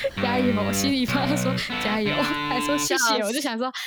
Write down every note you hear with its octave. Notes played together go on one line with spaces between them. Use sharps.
G2
B1
B3 A4
D3